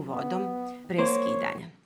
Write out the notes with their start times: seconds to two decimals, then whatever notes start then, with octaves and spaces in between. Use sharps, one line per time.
0.07 B3
0.98 A#3 C5 C#5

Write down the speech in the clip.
vodom pre skidanja.